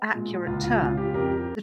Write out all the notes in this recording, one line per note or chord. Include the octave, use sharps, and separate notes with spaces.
A#2 G#3
C#2 F4
F4
C#3 G#3 F4
G4
F2 G4 A#4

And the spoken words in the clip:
accurate term. The